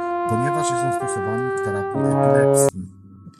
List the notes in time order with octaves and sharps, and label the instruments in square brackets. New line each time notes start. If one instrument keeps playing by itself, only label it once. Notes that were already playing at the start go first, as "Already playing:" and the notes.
Already playing: [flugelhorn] F4
G4
[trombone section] C#3 [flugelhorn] D#4